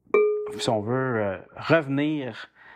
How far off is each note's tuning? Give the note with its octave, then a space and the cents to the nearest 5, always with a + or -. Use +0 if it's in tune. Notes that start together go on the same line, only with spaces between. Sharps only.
G#4 +20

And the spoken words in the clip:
si on veut, revenir